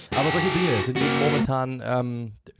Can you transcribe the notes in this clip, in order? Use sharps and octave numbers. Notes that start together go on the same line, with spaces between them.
F#4 G#4
A#3 F#4